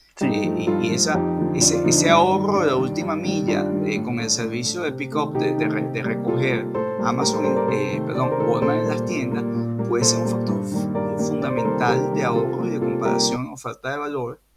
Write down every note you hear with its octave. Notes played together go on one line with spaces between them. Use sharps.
G2 D#4 G4
F3 A3
G2 F4 A4
F3 A3
F2 D#4 G4
D3 F3
F2 D4 F4
D4 F4
D3 F3 D#4
D4
G2 D4
D#3 G3
G2 D4
D#3 G3
G2
D#3 G3
G2 D4 F4
D#3 G3
A2
A3
A2
A3
C3
D#3 A3
C3 D#4 G4
D#3 A3
C3
G3 A#3
C3 F4 A4
G3 A#3
A2 A4 C5
G3 A#3
A2 G4 A#4
A4 C5
G3 A#3 A4 C5
A#4 D5
C3 A4 C5
D#3 A3
C3 D5
C5
A#4
D#3 A3 A4 C5
A#2 A4 C5
G3 A#3
A#2
G3 A#3
A#2
G3 A#3
A#2 A4 C5
G3 A#3
G2
D#3 G3 A#3
G2 A#4 D5
D#3 G3 A#3
C3 D5
C5
A#4
D#3 G3 A#3 A4 C5
C3 G4 A#4
D#3 G3 A#3
C3 F4 A4
G3 A#3
C3 F4 A4
G3 A#3 G4 A#4